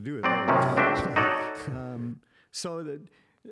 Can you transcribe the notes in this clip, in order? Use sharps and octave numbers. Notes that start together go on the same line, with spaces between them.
F#3 C4 D5
F#2 A2 C3 D#3 C#4
C#2 C4 D4 F#4 E5 G5
D#4 F#4 A4 C#5 D5